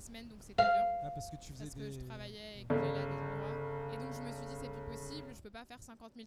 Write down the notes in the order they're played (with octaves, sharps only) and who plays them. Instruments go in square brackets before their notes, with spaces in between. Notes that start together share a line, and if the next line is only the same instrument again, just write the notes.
[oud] F5
[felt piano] G1 C#3